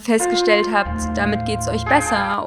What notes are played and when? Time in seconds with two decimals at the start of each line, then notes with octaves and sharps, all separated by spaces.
0.20 F4 C5
0.85 D#2 A2
1.86 G#4 G5
2.07 G#5 A5